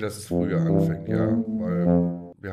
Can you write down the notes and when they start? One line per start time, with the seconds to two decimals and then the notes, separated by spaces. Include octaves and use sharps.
0.29 F2 F3
0.49 E3
0.69 G2
1.07 A2 F3
1.27 A#3
1.46 A3
1.66 F3
1.86 F2